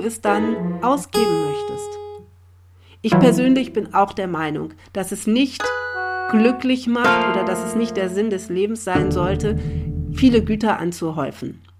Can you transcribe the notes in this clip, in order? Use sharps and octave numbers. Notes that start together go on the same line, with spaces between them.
D#4 E4 G#4 A4 B4
F3
G#4
E3 F#3 E4 F4
G#4 B4 F#6
F#4
F3 A3 A#3 C5 F5
E1 D#2 D3 D4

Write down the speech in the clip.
es dann ausgeben möchtest. Ich persönlich bin auch der Meinung, dass es nicht glücklich macht oder dass es nicht der Sinn des Lebens sein sollte, viele Güter anzuhäufen.